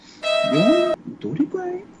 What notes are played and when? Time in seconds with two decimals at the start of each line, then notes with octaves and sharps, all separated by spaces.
0.23 D#5 E5
0.54 E5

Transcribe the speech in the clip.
4、どれくらい